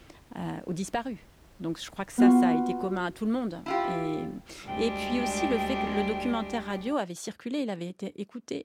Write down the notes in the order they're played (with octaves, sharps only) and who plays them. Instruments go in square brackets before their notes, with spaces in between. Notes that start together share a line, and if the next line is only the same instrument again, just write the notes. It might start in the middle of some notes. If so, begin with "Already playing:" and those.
[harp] B3 F4 F#4
[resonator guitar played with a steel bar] E4 F4 G4
[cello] D2 G5 [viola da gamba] G3 G#3 D4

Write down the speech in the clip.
aux disparus. Donc je crois que ça, ça a été commun à tout le monde. Et, et puis aussi le fait que le documentaire radio avait circulé, il avait été écouté.